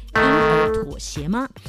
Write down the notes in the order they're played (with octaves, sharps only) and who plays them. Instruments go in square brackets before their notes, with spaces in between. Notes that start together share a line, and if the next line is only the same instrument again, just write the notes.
[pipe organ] D#3 [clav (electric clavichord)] A3 [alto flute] A4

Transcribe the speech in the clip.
因而妥协吗？